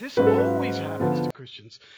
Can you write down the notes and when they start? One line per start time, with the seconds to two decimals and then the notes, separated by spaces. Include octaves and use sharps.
0.17 G#2 F#3 C#4 F#4 B4
0.27 A4
0.38 B4
1.00 D3 F3 B3 F4